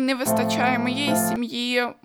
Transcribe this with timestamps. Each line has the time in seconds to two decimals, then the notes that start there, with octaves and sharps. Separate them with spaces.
0.25 A2 F3 A3 C4 F4
1.06 A2 F3 A3 C4 F4